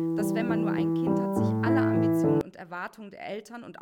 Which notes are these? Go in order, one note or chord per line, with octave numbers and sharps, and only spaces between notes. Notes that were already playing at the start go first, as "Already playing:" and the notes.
Already playing: E3
G3
E3
E3
G3
A2
E4
E3
D3